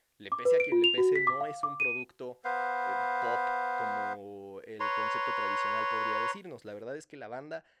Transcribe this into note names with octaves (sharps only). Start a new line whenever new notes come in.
D6
B4
D7
F4
F7
F#4
B6
D6
F5
D6
D#7
B3 B4 C5 F5
B4 C#5 A#5 C6